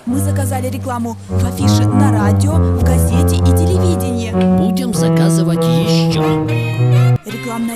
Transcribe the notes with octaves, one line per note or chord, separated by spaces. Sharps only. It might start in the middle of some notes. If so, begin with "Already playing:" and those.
G2
F#2
G#2
G#2
G2
F2
E2
F2
F2
F#2
F#3
E3
E3
E3
D#3
A#2
B2